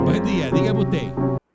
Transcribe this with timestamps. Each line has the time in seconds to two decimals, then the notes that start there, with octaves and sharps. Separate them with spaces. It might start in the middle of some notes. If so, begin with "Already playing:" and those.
Already playing: F#2 F3 G#3 C4 F4
0.52 C3 F#3 C#4
1.17 C3 F#3 C#4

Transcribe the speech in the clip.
Buen día, dígame usted.